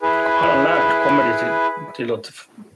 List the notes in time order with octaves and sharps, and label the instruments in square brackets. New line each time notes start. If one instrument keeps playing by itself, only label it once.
[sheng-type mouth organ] E4 G#4 B4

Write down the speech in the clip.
har han lært? Kommer de til, til å